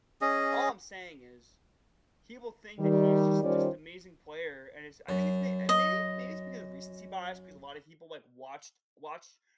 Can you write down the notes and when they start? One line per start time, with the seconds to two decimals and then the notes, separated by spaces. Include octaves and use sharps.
0.21 C#4 G#4 D#5
2.80 D#3 G3
3.43 D#3 G3 C#4 F4 C5 D5
5.09 F#2
5.69 D#5